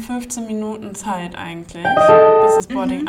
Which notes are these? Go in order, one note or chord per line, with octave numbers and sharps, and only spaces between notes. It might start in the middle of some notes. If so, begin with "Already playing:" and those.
G5
D#5
A4